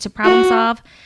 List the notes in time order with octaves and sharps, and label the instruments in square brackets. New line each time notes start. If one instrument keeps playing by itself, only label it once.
[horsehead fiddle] F#4